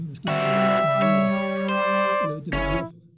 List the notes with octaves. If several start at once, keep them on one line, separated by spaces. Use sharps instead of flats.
G3 C4 F#4 E5
C#5
C5 D5
F#1 C#4 E4 C#5